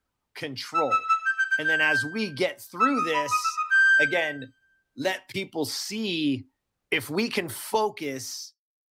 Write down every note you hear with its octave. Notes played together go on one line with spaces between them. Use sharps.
E6
E6
E6
G6
G6
G6
G6
E6
D#6
B5
D#6
E6
D#6
G6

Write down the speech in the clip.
control. And then as we get through this, again, let people see if we can focus